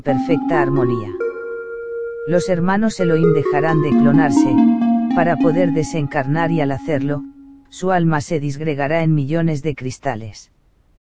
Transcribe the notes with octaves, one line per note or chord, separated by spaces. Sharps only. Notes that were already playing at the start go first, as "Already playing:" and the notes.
C4
C#4
F4
F#4
A#4
A#4
G#4
F#4
F4
A#3
C#4
D#4
A#3
A#3
C4
C#4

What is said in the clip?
perfecta armonía. Los hermanos Elohim dejarán de clonarse, para poder desencarnar y al hacerlo, su alma se disgregará en millones de cristales.